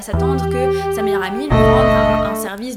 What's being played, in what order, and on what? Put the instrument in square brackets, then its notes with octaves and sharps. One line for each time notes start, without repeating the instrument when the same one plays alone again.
[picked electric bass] E2 [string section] G4
[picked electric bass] D#1 G#1 B2 [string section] D3 [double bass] A3 [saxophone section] D#5